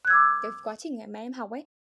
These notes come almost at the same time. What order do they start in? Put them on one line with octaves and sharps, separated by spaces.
F#6 G#6 E6 D6